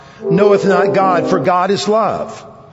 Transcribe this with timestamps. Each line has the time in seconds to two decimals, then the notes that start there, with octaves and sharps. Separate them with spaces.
0.21 A3 G4 B4
0.63 F3 G3 G4 G#4
0.99 D3 D#3 C4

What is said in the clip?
knoweth not God, for God is love.